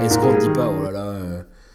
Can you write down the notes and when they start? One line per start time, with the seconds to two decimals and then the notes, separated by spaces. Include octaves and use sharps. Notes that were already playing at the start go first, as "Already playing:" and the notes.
Already playing: A#2
0.10 G#2 A#4
0.22 G#4
0.28 G3
0.34 G#4
0.46 D#3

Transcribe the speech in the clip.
Est-ce qu'on te dit pas, oh là là